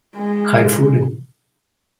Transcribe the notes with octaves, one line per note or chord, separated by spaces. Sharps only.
G#3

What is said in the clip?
ga je voelen.